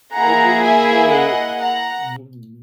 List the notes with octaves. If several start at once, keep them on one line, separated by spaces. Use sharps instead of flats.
A#3 E4 G#4 F#5 A#5
E5 G#5
D#5 F#5
F#5 A#5